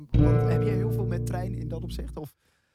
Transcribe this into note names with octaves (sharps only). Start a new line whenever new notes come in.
A#1 D3